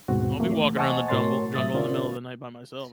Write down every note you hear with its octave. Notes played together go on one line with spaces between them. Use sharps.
D#2 G#2 B2 C4 F#4
E3 A3 A#3
C5 D#5 F#5 G#5 A5 C#6
A2 F#4 A#4 C#5 C6 A6
A2 F#3 E5 D#6 A6
D3 C#4 F4 A#4 C5 D5